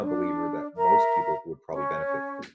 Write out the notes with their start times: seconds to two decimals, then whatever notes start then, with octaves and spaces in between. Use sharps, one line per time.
0.02 D4
0.76 A#4 E5 A#5
1.71 C#4